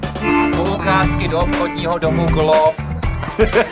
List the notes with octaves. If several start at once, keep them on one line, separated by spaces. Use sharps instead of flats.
A3 D4 F4 A4
D3 A3 D4 A4
G3 D4 A4
C3 E3 G3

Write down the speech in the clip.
A poukázky do obchodního domu Glob.